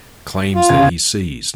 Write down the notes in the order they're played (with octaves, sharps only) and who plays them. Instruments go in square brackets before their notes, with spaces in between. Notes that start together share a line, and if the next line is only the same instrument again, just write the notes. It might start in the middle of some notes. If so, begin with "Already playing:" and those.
[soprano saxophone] F4
[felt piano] C#3 G#6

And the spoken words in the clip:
claims that he sees.